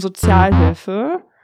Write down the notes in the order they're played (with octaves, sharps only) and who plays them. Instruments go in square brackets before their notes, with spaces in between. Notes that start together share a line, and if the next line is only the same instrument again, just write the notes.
[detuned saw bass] F2
F2